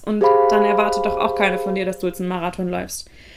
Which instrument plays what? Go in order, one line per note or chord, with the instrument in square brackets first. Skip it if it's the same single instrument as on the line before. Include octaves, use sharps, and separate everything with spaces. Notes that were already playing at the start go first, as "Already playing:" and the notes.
[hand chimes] G4 G#4 C5 F5 B5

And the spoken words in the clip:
Und dann erwartet doch auch keiner von dir, dass du jetzt einen Marathon läufst.